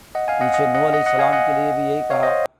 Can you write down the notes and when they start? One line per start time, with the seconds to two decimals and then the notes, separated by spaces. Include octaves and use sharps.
0.15 D#5 F#5
0.28 F5 G#5
0.41 D#5 F#5
0.54 D#5 F#5
0.74 D#5 F#5
0.93 D#5 F#5
1.06 D#5 F#5
1.19 F5 G#5
1.33 D#5 F#5
2.10 C#5 F5
2.23 C5 D#5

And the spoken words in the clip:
پیچھے نو علیہ السلام کے لیے بھی یہی کہا